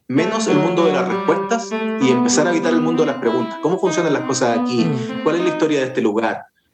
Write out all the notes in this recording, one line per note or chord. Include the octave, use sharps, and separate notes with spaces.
A3
F#3
F#3
G3
A3
B3
G3
B3
C4
E4
D#4
C4
B3
A3
C4
D#4